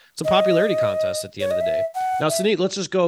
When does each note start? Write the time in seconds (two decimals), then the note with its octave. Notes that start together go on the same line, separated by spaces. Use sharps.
0.24 D#5
1.40 C#5
1.51 D#5
1.61 E5
1.95 F#5
2.29 E5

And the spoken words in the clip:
It's a popularity contest at the end of the day. Now, Suneet, let's just go.